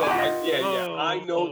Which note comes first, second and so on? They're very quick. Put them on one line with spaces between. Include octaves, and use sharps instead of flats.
G#5 G4 F#5 F4 D#5